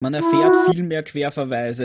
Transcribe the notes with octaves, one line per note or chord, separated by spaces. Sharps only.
E4
F#4